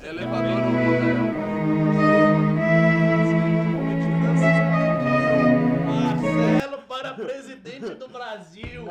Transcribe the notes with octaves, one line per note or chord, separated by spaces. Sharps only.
B2 A3 E4
B4
D#3 G#3 D#4
D#5
E3 A3 E4 E5
E3 A3 C#4
E5
D#5
C#3 E3 B3 D#5
E3 A3 D#4 C#5